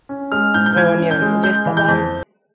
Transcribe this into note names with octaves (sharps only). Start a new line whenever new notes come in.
C#4
G#3 F6
G#2 G6
G6
E3 G#6
C#4
G6
G#3
G#3 G6
E3
G6
F2